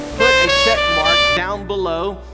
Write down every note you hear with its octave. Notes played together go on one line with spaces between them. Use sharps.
C5
C#5
D5
D5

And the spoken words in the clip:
put a check mark down below